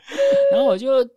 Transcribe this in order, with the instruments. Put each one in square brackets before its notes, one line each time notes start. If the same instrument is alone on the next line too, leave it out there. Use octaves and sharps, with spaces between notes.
[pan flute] C#5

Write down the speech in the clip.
然后我就。